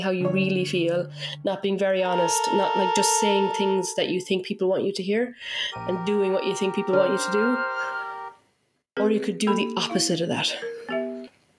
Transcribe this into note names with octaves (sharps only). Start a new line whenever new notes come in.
G2 D3 C#5
A4 A#4
A#1 G4 A#4 D#7
D3 C#4 D4 C5 F6
C4 G#4 B4
A#3 G4 A4 B5
E4 F5
A#4
B3 G4 E5